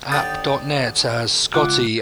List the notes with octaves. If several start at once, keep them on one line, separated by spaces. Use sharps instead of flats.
D#2 D3 G4 D#6 G6 A6
C#2 F4 E5 F#5 D6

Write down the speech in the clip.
app.net as Scotty,